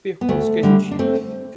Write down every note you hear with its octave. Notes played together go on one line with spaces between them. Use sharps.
B3
D2 A3
D3 G3
D4
A3 C4